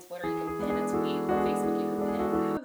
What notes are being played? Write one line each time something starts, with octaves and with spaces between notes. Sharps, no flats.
E3 G#4
G#4
G#3 B3 D4
G#4
E3 F#4 A4
G#3 B3 D4 F#4
G#4
F#4
E3 G#4
G#3 B3 D4 A4
G#4
F#4 A4
E3 F#4 A4